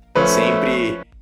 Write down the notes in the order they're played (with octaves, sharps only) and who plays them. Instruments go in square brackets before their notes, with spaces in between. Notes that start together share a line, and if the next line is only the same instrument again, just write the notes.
[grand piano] F3 C#4 B4 [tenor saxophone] A3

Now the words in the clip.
Sempre